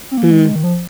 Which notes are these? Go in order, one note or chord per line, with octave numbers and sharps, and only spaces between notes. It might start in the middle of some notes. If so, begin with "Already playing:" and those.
C4
A#3
G#3
D#3
F3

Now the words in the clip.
mm,